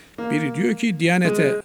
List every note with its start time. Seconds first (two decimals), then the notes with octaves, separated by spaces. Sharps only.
0.18 A#3
1.25 G#3
1.38 G#3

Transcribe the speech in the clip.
Biri diyor ki Diyanete